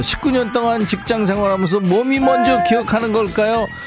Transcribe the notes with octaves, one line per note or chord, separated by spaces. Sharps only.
F4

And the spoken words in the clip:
19년 동안 직장 생활하면서 몸이 먼저 기억하는 걸까요?